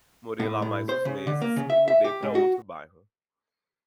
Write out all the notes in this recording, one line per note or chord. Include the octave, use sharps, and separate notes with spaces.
A2
A2
C5
C#3
D3
A#3
C#3
E5
E5
G4
G#2
F#4